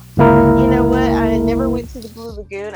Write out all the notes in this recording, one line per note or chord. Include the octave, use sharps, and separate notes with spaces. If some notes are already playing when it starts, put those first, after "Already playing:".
G1 C#2 A#3 E4 A#4